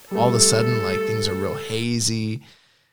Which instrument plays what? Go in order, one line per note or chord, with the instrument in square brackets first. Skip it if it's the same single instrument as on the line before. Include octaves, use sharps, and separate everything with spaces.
[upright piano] G3 A3 [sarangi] A4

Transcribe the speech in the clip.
all of a sudden like things are real hazy.